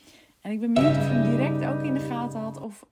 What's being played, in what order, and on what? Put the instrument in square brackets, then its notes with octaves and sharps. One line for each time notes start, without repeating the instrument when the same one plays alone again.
[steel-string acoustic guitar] G2 G3 D#4 [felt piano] C#3 D#5 [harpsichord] E5